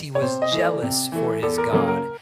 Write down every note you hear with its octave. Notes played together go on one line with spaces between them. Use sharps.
C#5
C3 C5
D#5
E3 A3
D5
C3
E3 A3
E2 A4
A#4
C#3 F#3 A#3 A4
A#4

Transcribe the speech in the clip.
he was jealous for his God